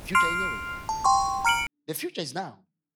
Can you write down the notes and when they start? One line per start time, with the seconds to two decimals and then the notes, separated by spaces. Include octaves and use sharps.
0.15 C6 F6 C7 D7 F7
0.89 A5
1.04 G5 C6 C#6
1.45 A#5 F6 C#7 D7 F#7